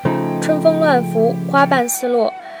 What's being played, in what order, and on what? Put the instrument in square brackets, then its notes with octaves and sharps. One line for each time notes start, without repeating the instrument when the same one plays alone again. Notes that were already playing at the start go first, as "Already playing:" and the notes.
[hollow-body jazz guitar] C#3 F3 A3 D#4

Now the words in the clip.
春风乱拂，花瓣四落，